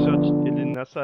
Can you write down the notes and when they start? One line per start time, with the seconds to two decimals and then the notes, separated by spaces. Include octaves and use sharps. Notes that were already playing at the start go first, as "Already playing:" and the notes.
Already playing: D3 F3 B3 D4